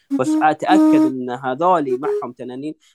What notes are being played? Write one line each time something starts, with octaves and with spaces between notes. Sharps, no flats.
C#4
D#4
D#4
F#4
G#4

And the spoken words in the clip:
بس أتأكد إن هذول معهم تنانين.